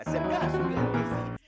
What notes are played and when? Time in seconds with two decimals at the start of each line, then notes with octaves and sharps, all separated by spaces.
0.06 D#2 D#4
0.16 E4
0.24 F#3 D#4
0.33 E4
0.41 D#2 F4
0.54 F#4
0.60 F3 C4
0.76 A#1 B3
0.94 E3 A#3
1.11 A#1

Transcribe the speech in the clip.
hacer caso, claro que sí.